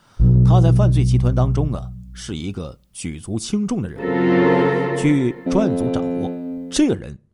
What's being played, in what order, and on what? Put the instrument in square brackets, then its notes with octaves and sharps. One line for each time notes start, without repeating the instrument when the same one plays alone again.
[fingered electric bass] A#1 B2 F#3
[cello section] C#3 F#3 C4 F4 A4 A#4
[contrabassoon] F2